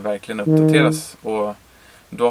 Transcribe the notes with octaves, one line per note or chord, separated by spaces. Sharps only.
D#3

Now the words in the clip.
verkligen uppdateras. Och då